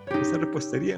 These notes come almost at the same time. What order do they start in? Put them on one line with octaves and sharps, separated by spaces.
C#5 G4 D#4